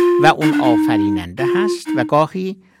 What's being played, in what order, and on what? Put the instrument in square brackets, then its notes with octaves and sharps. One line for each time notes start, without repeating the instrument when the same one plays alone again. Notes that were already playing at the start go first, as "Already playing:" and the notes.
Already playing: [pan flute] F4
D#4
D4
D#4
F4
D#4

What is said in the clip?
و اون آفریننده هست و گاهی